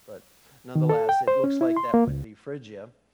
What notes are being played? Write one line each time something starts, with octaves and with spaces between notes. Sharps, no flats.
D#3
A4
G5
C5
C#4
E4
C6
A#3
C#2